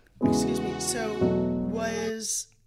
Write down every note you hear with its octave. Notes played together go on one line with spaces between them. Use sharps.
E2 C#3 E3 G#3 B3 F#4
E2 B2 F#3 A3
G#4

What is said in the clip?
excuse me. So was